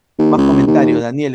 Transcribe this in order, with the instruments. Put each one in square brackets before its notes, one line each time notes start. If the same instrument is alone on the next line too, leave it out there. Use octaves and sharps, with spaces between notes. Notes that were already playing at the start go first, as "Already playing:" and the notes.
[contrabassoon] D#2
C#2
D#2